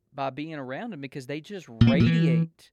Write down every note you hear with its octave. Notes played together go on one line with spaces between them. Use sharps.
A#2
A#3
F3
A#2
E3